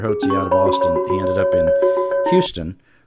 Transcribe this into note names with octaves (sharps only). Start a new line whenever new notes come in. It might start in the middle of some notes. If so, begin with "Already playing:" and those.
G#4
C#4
C#6
B4
C#5 B5
F#4
B5
C#5
F#4
F#4
C#5
C#5
C#5
C#5
F#4 C#5
F#4
C#5
E4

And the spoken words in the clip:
Hotze out of Austin. He ended up in Houston,